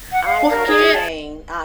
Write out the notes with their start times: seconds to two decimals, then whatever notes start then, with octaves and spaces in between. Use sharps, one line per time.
0.12 F#5
0.25 F5
0.50 A#4
0.68 G#4
0.93 A5